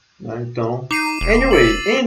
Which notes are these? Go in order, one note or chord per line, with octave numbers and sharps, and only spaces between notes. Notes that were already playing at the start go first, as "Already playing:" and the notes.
D#4 D6 C7 D#7
E1
E6 A6 F#7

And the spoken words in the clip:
Né? Então, anyway, em